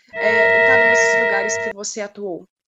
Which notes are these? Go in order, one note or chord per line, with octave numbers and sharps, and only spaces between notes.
A#4 E5